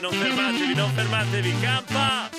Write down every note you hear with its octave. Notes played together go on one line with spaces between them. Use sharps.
G3
C4
C4
A#3
D4
C4
D3
C3
A#2
A2
A#2
A2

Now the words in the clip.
Non fermatevi, non fermatevi. Campa!